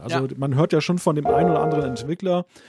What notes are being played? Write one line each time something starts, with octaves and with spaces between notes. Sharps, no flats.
G#4 A#4 C#5 F5